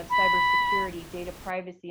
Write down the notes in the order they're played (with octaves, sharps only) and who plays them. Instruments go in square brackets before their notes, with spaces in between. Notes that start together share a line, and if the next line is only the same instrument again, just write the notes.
[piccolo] B5